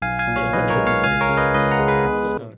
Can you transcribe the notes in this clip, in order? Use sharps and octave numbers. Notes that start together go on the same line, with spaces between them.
B1 F5 G#5
F5 G#5
A#2
C#5 F5
B1 B4 D#5
A#4 C#5
G#3
C#5 F5
C#2 F5 G#5
A#4 C#5
C#3
B4 D#5
C#2 B4 D#5
F#5 A#5
G#3
G#4 B4
B3